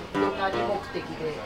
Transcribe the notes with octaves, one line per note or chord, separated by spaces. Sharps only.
G2
A#2